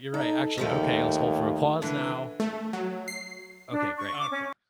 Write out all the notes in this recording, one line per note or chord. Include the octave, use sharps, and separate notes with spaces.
D#4 A4
D#2 D#3 F3 A3
D3 E3
A3
F#3
C7
D4
C#6
D6
C#4